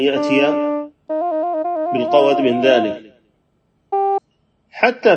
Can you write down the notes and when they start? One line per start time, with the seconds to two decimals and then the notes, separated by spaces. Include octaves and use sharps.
0.16 D4
1.10 D#4
1.22 F4
1.32 D#4
1.43 F4
1.54 D#4
1.64 F4
1.76 D#4
1.86 F4
1.98 D#4
2.09 F4
2.20 D#4
2.31 F4
2.42 D#4
2.52 F4
2.63 D#4
2.74 F4
2.84 D#4
3.92 G4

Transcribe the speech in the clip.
يأتي بالقود من ذلك. حتى